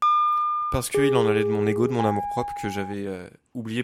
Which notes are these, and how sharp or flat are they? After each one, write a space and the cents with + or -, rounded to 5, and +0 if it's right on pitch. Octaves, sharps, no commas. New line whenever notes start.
D6 +45
G#4 -20
G#5 -25